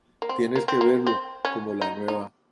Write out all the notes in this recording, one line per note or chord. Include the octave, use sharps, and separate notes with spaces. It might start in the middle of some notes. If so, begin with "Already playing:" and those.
A#3
C4
A#3
C4
A#3
C4
C#4
D#4
D#4